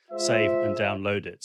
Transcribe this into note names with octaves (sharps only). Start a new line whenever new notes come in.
G#3 F4 C5 E5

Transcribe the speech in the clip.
save and download it.